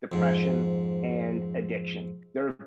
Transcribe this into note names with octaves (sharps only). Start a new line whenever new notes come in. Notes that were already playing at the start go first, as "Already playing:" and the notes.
F2 G#2